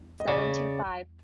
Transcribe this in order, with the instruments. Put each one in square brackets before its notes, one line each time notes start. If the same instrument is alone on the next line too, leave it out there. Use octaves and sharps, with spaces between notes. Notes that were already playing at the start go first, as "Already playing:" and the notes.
[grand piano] D#5
[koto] C#3 [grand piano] D5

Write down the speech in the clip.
725